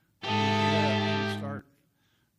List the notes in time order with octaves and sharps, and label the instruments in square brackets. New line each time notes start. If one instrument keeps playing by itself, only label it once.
[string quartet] G#2 [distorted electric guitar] G4 D#5 [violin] A4 E5